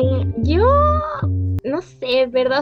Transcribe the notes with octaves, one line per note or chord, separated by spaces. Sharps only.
F#2
E2
F#2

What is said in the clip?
yo no sé, ¿verdad?